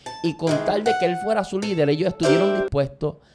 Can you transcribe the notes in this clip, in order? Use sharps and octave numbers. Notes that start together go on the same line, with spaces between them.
A5
D#3 E3 G#3
F#5
A4
D4 G4 A#4 C5 D5 E5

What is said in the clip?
y con tal de que él fuera su líder, ellos estuvieron dispuestos